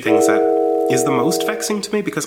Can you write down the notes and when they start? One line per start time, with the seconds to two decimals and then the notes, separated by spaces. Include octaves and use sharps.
0.05 E4 G#4 A#4 D5 E5 F#5